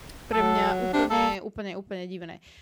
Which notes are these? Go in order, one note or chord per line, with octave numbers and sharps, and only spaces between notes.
F#3 A4
C3 D4
A#3 A4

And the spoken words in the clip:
pre mňa úplne, úplne, úplne divné.